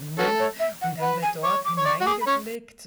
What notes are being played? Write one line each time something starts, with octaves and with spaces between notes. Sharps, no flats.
C#4 F#4 A4 B4
C#5
E5
F#5
B4 F#5
G#5
C#5 D6
D6
C#5
D5 C#6
F#4
G#4 D6
B5
C#4 C#6